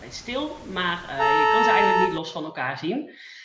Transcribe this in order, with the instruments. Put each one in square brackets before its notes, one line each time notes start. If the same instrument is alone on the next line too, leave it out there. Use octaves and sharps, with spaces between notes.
[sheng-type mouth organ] A4 A#5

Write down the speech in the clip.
bij stil, maar je kan ze eigenlijk niet los van elkaar zien.